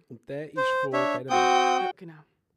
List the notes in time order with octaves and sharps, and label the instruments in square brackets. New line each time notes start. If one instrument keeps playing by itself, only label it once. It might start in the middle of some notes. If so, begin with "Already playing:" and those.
[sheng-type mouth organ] C5
D4 C#5 E5
[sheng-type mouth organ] C4 D#6 [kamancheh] F#4 G5